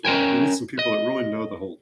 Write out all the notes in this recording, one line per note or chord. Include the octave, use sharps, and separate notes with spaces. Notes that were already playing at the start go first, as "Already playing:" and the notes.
C#4 A#4 G5 G#5
D#5